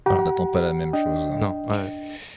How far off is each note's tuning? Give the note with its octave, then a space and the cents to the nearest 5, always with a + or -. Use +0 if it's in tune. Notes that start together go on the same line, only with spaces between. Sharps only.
G4 -30 F#5 +0 A#5 +40
D4 +0 D#5 +0 G5 -10